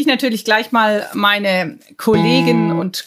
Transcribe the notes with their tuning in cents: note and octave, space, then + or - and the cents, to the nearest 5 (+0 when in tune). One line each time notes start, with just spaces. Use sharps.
E3 +20